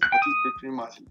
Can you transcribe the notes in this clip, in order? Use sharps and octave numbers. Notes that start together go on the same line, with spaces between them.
F#6
G5
D#6